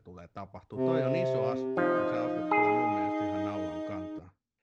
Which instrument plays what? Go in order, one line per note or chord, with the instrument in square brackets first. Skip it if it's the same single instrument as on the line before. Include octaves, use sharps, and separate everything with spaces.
[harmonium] C3
[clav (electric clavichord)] F3 [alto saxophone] D#4
[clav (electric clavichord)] G#4